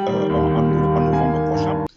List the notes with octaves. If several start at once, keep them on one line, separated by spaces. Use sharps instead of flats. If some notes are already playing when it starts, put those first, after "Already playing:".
Already playing: G3 G5
D#3
D#2
D#2
G3
D#3
A#3 G#5
D#3
G2